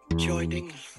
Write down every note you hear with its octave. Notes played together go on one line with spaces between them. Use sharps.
E2